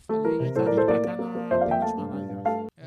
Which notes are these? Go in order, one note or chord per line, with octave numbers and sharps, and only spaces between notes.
A3
E3 A#4
C3
A2 A4 C5
A2 A#4 D5
A4 C5
A#3 A#4 D5
A#3
A#3
A#3
F2 C5 E5
D5 F5
A#3
E5 G5
A3 F5 A5
G2
G2
G2
A3 F5 A5